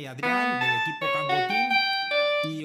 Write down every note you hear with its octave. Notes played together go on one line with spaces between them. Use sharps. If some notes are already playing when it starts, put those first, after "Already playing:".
B3
A5
C#5
F#4
G5
G5
D5